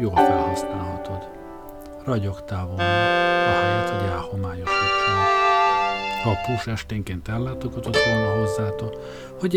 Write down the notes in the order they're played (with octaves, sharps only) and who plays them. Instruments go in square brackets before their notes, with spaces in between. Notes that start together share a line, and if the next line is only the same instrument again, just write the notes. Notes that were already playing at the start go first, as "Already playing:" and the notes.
[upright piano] C#4 D4 G4 F#5 G5 A5
[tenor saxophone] F3
[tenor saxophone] G4 [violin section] D5 F6
[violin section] F5 A5
[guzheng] A4 D5